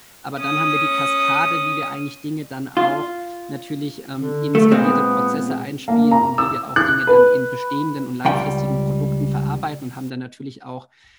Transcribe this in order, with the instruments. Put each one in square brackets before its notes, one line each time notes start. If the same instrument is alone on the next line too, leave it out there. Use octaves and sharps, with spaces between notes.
[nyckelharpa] C#4 D#6
[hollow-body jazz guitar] F4
[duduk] D3
[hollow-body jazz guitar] A3
[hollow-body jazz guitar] A#2 G#3 C4 [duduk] B3
[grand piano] A#3
A#5
E6
F#6
B4
[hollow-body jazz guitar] C#2 G3 G5